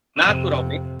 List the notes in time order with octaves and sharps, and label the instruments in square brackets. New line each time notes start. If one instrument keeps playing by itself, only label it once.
[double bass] F2 C3